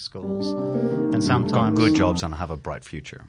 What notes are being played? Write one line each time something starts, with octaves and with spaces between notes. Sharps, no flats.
G3
D4
C3
A#3
D#3
G2
G2
A3
D#3
D#4
F2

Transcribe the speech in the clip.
schools, and sometimes got good jobs and have a bright future.